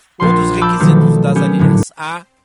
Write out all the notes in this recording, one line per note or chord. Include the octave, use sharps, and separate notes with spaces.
A#1 F3 C6
A5 B5 D6 E6 G6
B2 D#3 F3 F#3 A3
B3 C#4 G4
A2 D3 F#3